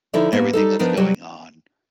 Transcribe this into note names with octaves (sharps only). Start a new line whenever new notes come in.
D3 F3 D#4 E4 A4 D5
A2 A#3 B3
G3 D#4 A4
F3 B3 D4 D#4 A#4
C3 F#3 G3 G4